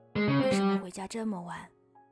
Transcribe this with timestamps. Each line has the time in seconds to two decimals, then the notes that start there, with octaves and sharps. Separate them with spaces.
0.16 G#3
0.28 C#3
0.40 C4
0.52 G3